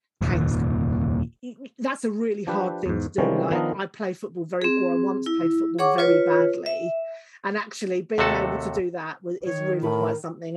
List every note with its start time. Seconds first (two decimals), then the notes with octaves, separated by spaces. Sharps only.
0.21 F1 D#2 A#2
2.47 F3 D4 G4 B4
2.86 E2 G#2
3.18 C3 D#3 F3 G3 G#3 C#4
3.51 D#3 F3 B3 D4 A#4 D#5
4.62 C4 G#4
5.26 E4
5.78 G#4 C#5 F#5 C#6 D6
5.98 F4 B4 C#5
6.66 E5
8.18 D#2 C3 A3 F#4 A4 A5
9.44 D#3 C#5
9.83 A2 A#4 B5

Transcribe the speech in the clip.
Kane's that's a really hard thing to do. Like I play football very, or I once played football very badly, and actually being able to do that was, is really quite something.